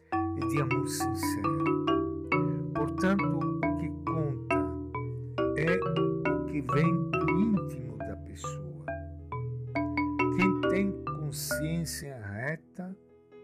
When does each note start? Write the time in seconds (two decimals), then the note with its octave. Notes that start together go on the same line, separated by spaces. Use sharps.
0.12 F#2 E4
0.42 E4
0.57 D3
0.71 D4 F#4
1.01 F#2 E4
1.23 D4
1.44 D3 E4
1.60 E4
1.66 D4 F#4
1.87 E2 E4 G4
2.32 C#3 E3 D4 F#4
2.75 E2 E4
2.98 E4
3.19 C#3 E3 D4
3.42 E4
3.63 E2 D4
4.07 B2 E4
4.51 E2 D4 F#4
4.94 B2
5.38 D2 E4 G4
5.67 F#4 A#4
5.82 C#3 E3
5.96 E4 G4
6.25 D2 D4 F#4
6.69 C#3 E3
6.84 E4
7.13 E2 F#4
7.21 E4
7.28 D4 F#4
7.57 D3
8.00 E2
8.44 D3
8.88 E2
9.32 B2
9.76 E2 D4
9.98 D4
10.19 B2 D4 F#4
10.42 D4 F#4
10.63 D2 E4 G4
11.07 D3
11.51 D2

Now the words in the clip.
e de amor sincero. Portanto, o que conta é o que vem do íntimo da pessoa. Quem tem consciência reta